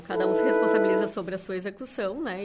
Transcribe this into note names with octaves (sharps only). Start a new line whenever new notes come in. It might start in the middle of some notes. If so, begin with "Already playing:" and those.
D#4 E4 A4 B4